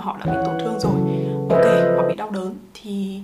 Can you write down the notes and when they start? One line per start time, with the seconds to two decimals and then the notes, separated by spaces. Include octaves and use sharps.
0.25 E3 C#5 F#5
0.83 C#3 E3 F#3 A4
1.50 F3 A4 B4 C5 D#5 E5